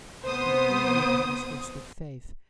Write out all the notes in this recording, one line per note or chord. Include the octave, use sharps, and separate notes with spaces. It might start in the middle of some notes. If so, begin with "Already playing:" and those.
C3 B3 C5 D#6